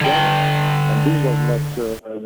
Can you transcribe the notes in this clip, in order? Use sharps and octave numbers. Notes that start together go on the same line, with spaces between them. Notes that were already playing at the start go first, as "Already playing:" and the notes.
D3 G5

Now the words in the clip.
Ghana, and this was not uh,